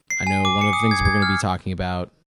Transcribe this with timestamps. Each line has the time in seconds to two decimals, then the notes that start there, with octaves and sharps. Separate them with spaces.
0.10 C7
0.27 G#5
0.45 D6
0.61 C#7
0.73 D#6
0.91 G#6
1.05 G#6
1.22 F6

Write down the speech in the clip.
I know one of the things we're going to be talking about,